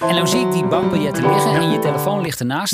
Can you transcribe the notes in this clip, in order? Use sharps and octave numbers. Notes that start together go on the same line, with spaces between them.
E3 C5 E5 A5 C6
F#3
F#3
G3
F#3
G3
G3
G3
E3
D3 G4 B4 D5 G5 B5
E3
A3
D3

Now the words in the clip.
En nou zie ik die bankbiljetten liggen Ja. en je telefoon ligt ernaast.